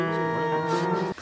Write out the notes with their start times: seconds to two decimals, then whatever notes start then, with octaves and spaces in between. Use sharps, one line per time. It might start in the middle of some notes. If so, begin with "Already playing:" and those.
Already playing: E3
0.10 A#4
0.52 D#3
0.62 E3
0.72 F3
0.83 F#3
0.93 G3